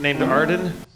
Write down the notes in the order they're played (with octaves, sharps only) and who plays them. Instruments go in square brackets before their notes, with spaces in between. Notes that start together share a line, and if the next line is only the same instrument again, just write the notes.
[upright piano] D#3
C4
F3
A3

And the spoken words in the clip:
named Arden?